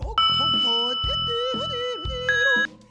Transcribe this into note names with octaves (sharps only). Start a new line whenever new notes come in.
E6
G#6